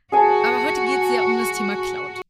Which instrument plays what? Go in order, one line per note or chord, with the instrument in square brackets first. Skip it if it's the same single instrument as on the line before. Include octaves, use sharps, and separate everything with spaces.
[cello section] F#4 [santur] G#4 G#5 A5